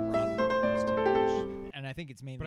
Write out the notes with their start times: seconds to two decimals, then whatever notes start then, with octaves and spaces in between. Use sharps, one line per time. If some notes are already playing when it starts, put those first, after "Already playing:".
Already playing: A2 E3 C4 E4
0.13 G3 E5
0.38 A3 C5
0.50 C5
0.63 A2 D5
0.75 C5
0.87 A2 C5
0.97 A4
1.06 G4
1.12 C4 A4
1.36 G3